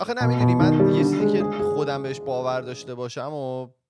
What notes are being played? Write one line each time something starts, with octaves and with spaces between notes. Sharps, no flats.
B2
B2
D#3
G3
D3
G#3
G#4
G#4